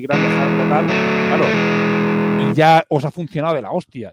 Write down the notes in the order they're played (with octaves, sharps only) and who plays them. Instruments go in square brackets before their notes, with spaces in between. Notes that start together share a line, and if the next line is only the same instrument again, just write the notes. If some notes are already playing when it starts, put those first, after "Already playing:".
[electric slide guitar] E3 G#3
F#3 A3
A3
E3 G#3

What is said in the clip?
grandes, Hasbro, tal. Claro, y ya os ha funcionado de la hostia.